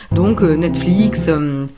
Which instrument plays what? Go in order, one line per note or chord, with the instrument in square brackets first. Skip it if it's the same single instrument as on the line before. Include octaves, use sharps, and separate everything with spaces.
[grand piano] D2 [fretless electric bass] G2
[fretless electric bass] G2
[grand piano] E3 [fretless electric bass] F3
[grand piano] C3 [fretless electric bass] C4
[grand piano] D2 [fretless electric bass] A#3
[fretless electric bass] F3